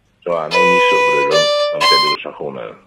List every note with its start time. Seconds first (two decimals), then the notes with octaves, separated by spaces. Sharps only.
0.51 B4
1.31 D5
1.81 C6